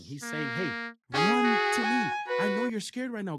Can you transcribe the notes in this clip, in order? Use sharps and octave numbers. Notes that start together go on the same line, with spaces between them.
A#3
C#4 G#4
F#4
G#5
F#4 B4